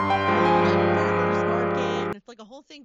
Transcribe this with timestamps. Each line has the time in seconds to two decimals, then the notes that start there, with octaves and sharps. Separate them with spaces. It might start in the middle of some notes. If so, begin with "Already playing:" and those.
Already playing: G2 C6
0.10 G5
0.28 F3 G#3
0.45 G#5
0.62 G2
0.96 F3 G#3